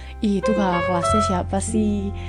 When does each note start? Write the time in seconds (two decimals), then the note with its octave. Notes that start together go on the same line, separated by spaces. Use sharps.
0.43 C5
0.72 C#5
1.03 E5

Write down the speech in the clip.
Ih, itu kakak kelasnya siapa sih?